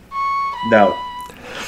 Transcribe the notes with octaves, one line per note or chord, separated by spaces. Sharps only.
C#6
B5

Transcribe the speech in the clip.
no